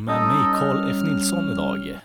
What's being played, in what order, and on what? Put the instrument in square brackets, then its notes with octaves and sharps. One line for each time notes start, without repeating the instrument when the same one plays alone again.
[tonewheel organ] G3 C#4 [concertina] D#4 A4 D#5
[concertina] F6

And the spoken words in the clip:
med mig Karl F. Nilsson idag.